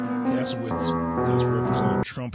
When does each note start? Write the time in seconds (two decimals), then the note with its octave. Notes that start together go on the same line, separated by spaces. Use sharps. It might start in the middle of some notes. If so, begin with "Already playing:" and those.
Already playing: A#2 B3
0.25 C4
0.71 E2
1.17 B2
1.65 C2